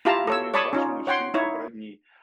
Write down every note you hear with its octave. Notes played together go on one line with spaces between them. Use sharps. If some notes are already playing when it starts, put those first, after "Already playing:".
E4 F4 G4 F5 A5 A#5
A4 C#5 E6
C#5 D5 A5 B5 C#6 D#6
C#4 D#4 F4
C#5 F#5 G5 C6
D#4 E4 C#5